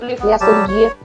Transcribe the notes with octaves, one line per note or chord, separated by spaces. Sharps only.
B3
F#3 G3 G4 A5
C#5